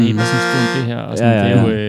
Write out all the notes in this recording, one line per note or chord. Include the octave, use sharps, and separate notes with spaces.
F3 A#3